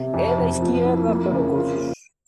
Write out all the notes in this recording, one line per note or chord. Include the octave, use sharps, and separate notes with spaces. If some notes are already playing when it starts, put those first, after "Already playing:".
Already playing: C3
F2
F2
F3
E4
A#3
C#3
F4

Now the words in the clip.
es de izquierda, pero con sus